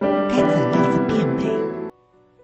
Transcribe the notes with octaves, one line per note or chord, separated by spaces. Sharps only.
G3 D4 G4
E3 B3 D4 G4
C3 G3 B3 E4
E3 A3 C4 G4
F#3 A3 E4 A4